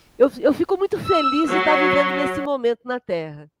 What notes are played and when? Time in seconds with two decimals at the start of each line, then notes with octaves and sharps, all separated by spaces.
1.06 E6
1.48 F#3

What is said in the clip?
eu, eu fico muito feliz de estar vivendo nesse momento na Terra.